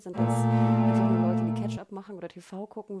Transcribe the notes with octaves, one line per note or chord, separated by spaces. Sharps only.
A#2 A3